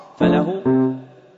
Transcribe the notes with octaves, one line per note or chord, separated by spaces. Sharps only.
F3 A3 D4
C3